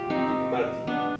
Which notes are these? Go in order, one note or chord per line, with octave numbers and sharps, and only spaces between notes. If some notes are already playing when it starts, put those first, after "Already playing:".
Already playing: F4 G4
C4 D#4
B3 D4